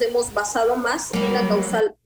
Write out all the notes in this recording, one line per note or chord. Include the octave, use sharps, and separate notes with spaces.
F#3 G3 A#3